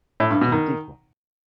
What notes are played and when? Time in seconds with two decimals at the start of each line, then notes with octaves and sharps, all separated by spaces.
0.20 A2
0.31 G2
0.41 B2
0.52 D#3